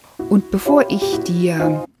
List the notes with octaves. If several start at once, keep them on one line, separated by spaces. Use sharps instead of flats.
E4 F#4
F4 G4 C#5 E5 G5 B5
G4
E4 F#4
D#4 F4 C5 D#5 G#5 C6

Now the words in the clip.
Und bevor ich dir